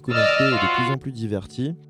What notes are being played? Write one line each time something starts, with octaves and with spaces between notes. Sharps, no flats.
D5 D#5 E6 F6 A6
F4 F#4